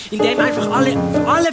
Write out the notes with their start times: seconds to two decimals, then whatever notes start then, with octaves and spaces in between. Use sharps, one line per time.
0.19 D4 G#4
0.38 D4
0.57 G#3
0.76 C#3
0.95 F2
1.14 D4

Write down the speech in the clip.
indem einfach alle, alle